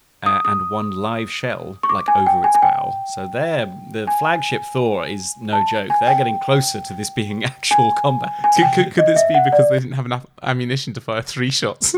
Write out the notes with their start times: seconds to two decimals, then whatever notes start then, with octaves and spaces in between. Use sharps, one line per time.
0.26 D#6
0.45 D#6
1.83 C#6
1.89 D6
2.08 G#5
2.26 G5
2.44 G#5
2.55 G#5
2.62 G5
4.07 G#5
5.53 A5
5.90 G#5
6.07 G5
7.71 G#5
8.44 G#5
8.62 G5
8.99 D#5
9.16 E5
9.34 F#5
9.52 D5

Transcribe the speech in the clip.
uh, and one live shell like over its bow. So they're the flagship Thor is no joke. They're getting closer to this being actual combat. Could, could, could this be because they didn't have enough ammunition to fire three shots?